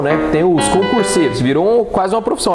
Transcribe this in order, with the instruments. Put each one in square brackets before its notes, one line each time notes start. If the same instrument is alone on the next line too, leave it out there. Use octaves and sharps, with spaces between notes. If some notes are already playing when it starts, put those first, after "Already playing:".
[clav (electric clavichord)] D#2 D#3
[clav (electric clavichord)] G#2 [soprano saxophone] C#4
[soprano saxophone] B4
[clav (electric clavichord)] G3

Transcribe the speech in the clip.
né? Tem os concurseiros, virou quase uma profissão.